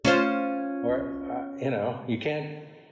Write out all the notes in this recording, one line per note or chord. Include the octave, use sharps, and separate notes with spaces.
C#4 F4 C5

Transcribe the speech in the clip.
Or uh, you know, you can't